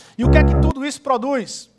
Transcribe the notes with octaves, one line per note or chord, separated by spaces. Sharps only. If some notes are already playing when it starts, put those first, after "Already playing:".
C#2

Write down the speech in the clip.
E o que é que tudo isso produz?